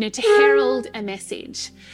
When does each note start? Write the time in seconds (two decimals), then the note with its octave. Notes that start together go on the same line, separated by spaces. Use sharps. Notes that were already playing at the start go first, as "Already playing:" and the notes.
0.23 A#4
0.27 G#4